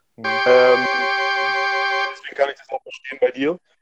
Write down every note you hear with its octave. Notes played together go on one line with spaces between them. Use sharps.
G4 C#5 G5 C6 D6